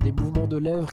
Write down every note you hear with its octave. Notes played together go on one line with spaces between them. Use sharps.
G#2
A2
G#2